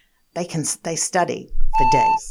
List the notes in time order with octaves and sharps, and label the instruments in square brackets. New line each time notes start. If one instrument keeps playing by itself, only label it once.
[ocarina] A5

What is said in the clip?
They can they study for days.